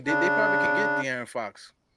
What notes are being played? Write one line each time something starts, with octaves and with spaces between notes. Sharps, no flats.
C#3 D4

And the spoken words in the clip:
They, they probably can get De'Aaron Fox.